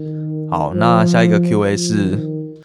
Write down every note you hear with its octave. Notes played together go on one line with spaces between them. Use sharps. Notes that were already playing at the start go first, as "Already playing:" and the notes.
Already playing: D#3
F3
F3
D#3